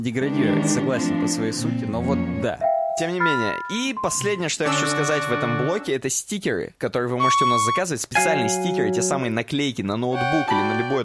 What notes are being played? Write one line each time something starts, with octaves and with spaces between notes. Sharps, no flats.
D#3 E3 G#3 D4 G4
E3 F3 A3 C4 D4
A#2 C4
F2 F#3 A#3 C#4 C#5
E5 F5 G5
B5 F6 A6
C6
D3 C#4 D4 F#4 D5 E6
C#6
F#3 F#4 C#5 F5 G#5
C#5 F#5 G5
F#4 D5 G5 A5 B5